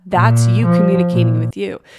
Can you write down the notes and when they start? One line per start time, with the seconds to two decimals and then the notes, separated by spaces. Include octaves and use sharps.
0.13 A#2
0.65 F3
1.12 A#2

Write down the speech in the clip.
That's you communicating with you.